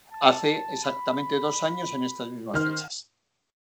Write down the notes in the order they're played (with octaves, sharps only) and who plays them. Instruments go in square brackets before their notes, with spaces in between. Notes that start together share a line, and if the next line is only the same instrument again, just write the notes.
[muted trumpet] A5
B5
[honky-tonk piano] D#3 F6 [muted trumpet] C5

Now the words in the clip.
hace exactamente dos años en estas mismas fechas.